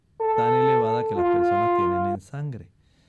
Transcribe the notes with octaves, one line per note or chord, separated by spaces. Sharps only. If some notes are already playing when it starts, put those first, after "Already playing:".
A4
F4